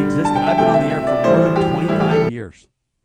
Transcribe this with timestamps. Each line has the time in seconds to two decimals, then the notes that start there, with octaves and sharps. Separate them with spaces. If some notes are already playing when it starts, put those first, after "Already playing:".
Already playing: D3 G3
0.25 A5
0.35 G5
0.47 E5
0.58 C3 A3 G5
0.74 E5
0.90 E5
1.07 D5
1.23 A2 E3 G3 C5
1.34 C5
1.46 C5
1.56 G4
1.88 A2 E3 G3 E4
2.00 G4
2.11 A4